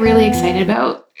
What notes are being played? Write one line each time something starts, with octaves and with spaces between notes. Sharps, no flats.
F2 B3
F3